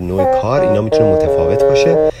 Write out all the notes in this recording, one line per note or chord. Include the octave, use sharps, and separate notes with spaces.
C#4
C4
F#3
D#3
C#3
C#3
D#3